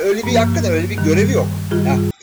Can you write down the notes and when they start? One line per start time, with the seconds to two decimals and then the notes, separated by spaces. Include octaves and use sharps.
0.23 G2 F3 A#3
0.98 G2 D#3 G3
1.70 G2 D#3 G3 F4 G#4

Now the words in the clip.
öyle bir hakikaten öyle bir görevi yok. Ya